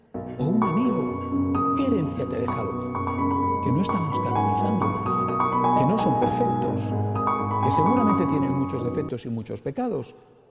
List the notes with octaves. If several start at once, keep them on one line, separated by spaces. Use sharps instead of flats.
B1
B2 F#3 B3
B1 C#6
B2 F#3 B3
F#1
F#2 C#3
F#1 D#6
F#2 C#3
B1
B2 B3
B1 C#6
B2 B3
F#1 C#6
C#6
F#2 C#3 G#3 B5
B5
F#1
F#2 C#3 G#3
G#2 C#6
F#3 B3 D#4 B5
F#5
G#2 G#5
F#3 B3 D#4
B1 C#6
B2 F#3 D#6
B1 D#6
C#6
B2 F#3 B5
G#5
B1 D#5
B2 G#3 D#4 G#5
B1 G#5
B2 G#3 D#4
G#1
G#2 G#3
G#1 D#6
C#6
G#2 G#3
B5
F#2 G#5
B5
F#3 C#4 C#6
D#6
F#2 C#6
F#3 C#4
F#2
D#3 F#3 B3 D#4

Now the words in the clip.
¿O un amigo? ¿Qué herencia te ha dejado? Que no estamos canonizándolos, que no son perfectos, que seguramente tienen muchos defectos y muchos pecados,